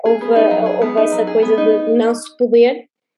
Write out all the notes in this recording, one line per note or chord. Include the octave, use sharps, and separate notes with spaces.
G#4
B3
D#4
F#3
G#4
B3
D#4
F#3
G#4
B3
D#4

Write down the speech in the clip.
Houve, houve essa coisa de não se poder